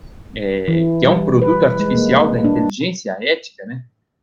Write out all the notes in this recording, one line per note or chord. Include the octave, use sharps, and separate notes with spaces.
E3
G3
B4
G#3
A#3
D4